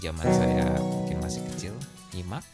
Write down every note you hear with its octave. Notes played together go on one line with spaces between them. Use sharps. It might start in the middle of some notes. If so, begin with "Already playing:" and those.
B2 D#3 F#3